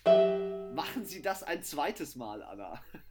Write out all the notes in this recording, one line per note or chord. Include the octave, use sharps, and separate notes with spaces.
F#3 G4 E5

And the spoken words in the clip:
Machen sie das ein zweites Mal, Anna?